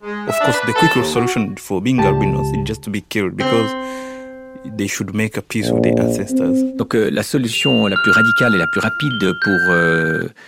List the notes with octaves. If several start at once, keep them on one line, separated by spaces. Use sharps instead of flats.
G#3
E5
D4
B4
A4
D#2
F#4
C#2 C#3 G4 A5
C4
A#1
C4
F7
F6
G7
G6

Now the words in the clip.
of course, the quicker solution for being albinos is just to be killed because they should make a peace with their ancestors. Donc euh, la solution la plus radicale et la plus rapide pour euh,